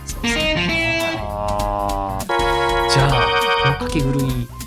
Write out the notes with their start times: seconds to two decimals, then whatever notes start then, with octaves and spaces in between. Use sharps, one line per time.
0.24 A#3
0.36 D#4
0.57 F3
0.69 E4
2.29 F4 A#4 C#5 G#5 B5
3.12 A#4 C#5 F#5 D6 D#6 G6
3.81 B3